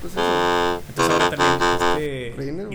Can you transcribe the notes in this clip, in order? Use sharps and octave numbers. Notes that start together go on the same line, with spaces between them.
F2
E2
E2
F2
F2
F2
F2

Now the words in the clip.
pues eso. Entonces ahora también este Grindelwald.